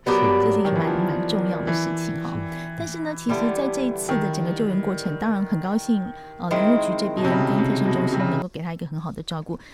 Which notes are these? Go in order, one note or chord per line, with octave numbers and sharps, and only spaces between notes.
F#3 B3 D4 G4 A#4
D#3
E3
F3
E3
D3 G3 B3 E4
D#3
D#3 G#3 C4 E4
B2
C3
C#3
C3
B2
C3
C#3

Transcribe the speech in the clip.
是，这是一个蛮蛮重要的事情哈。但是呢，其实在这一次的整个救援过程，当然很高兴，呃，林务局这边跟特生中心能够给他一个很好的照顾。